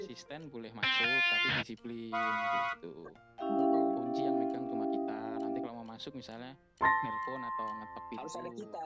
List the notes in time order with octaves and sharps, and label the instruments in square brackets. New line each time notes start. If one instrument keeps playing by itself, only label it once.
[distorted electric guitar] C4
F4
C#2 D#3
[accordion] F5 B5 C#6 D#6 F#6
[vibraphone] C#4 E4 G4 E5 F5 G5
[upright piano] A5 C6 A6 A#6